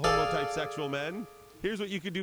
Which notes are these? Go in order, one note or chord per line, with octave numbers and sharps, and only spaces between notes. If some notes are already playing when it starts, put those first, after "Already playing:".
G#4 A4 D5 F5 G#5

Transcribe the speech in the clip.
homo type sexual men, here's what you could do